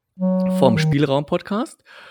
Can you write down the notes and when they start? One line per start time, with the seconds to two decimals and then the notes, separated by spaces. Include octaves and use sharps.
0.19 F#3
0.76 D#3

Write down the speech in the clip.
vom Spielraum-Podcast